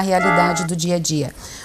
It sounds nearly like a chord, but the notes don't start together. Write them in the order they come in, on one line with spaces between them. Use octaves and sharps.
E5 F5 D4 G#4